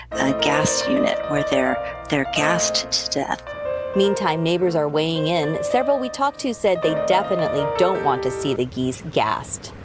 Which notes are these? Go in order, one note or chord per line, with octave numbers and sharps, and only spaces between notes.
A2 A3 C4 D#5
D#5
A#4
C5
D5
D5
D#5
D#5
D5
D5
F5
F5
A#2 A3 C4 D#5
D5
C5
C5
A#4
D3 A3 C4
C5
D5
D#5
D#5
D#3 A3 C4 D5
D#5
F5
D#5
D5
A#4
A4
G4